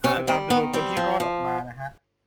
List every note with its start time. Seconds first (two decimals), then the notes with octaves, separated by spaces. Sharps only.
0.04 C3 C#4
0.27 G3 C4
0.50 D#3 B3
0.73 G3 C4
0.97 F3
1.20 F3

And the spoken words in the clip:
จะตามจำนวนคนที่รอดออกมานะฮะ